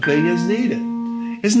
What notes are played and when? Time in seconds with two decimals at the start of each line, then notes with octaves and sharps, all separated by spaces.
0.03 A#3 G6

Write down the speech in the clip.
thing is needed. Isn't